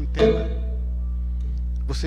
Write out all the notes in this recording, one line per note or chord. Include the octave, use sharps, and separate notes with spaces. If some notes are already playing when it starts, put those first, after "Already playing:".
E3 A3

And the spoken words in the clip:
entenda você